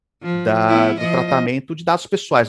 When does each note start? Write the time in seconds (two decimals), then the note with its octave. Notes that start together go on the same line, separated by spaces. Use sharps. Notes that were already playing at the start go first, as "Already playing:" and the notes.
0.23 F3
0.68 B3 E4
1.00 F3 D#5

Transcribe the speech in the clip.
da, do tratamento de dados pessoais.